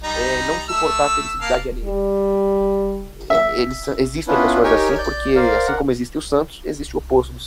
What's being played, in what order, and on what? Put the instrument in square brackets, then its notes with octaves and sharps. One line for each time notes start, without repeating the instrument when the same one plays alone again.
[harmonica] G3 D#4 A#5
A3 E6
A#3 F5 A5
[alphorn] G3
[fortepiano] E5
[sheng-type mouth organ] B3 C#4 D4 E4 F4 B4
D#4 G4 A#4 C#5 G5 G#5
D5 G6
A#4 C5 D5 F5
A#4 F#5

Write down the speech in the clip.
é, não suportar a felicidade alheia. É, eles, existem pessoas assim, porque assim como existem os santos, existe o oposto dos